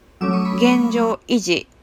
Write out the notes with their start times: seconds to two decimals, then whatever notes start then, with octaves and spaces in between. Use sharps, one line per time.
0.21 F#3 A3 C#4 D6 E6
0.33 C#6 D#6
0.45 B5 C#6